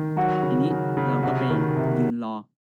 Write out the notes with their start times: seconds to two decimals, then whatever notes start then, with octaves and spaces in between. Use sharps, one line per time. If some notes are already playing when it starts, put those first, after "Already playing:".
Already playing: D#3
0.17 F#3 F#4
0.43 C#3
0.70 C#3
0.97 C#3
1.23 C3 F#4
1.50 D#3
1.77 C3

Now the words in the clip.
ทีนี้เราก็ไปยืนรอ